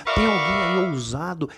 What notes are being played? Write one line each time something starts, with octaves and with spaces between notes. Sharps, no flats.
F#4 A#4 B4 D5 E5 F5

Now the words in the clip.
Tem alguém aí ousado?